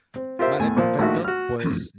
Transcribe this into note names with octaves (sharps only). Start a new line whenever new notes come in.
C4
F4 G4 A#4 C5 E5
E2 A2 G#5
A#2 F3 A#3
A#1 A2 D#3 F#4 E5
F#4 F6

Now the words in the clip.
Vale, perfecto. Pues